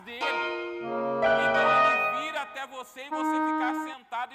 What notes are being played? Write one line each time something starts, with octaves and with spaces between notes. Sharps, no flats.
F4 A#4 D#5
C#3 A#3
E5 G5 F#6
F#4 A#4 D#5
D#4